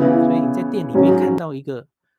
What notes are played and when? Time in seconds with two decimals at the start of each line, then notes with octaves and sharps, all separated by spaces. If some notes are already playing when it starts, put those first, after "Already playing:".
Already playing: C#3 E3 B3 E4
0.94 G#2 F#3 C#4